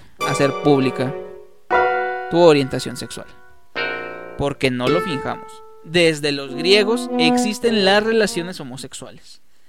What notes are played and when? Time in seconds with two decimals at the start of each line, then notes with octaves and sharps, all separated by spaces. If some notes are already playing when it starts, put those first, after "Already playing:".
0.21 F#3 G#3 D4 G#4 A#4 B4 D6
1.71 F#4 B4 F5
3.76 A#1 C4 F#4 A#4
4.87 A4
6.47 B3 F4
7.08 B3
7.62 C3 G#3
8.17 A#3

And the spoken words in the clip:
hacer pública tu orientación sexual. Porque no lo finjamos. Desde los griegos existen las relaciones homosexuales.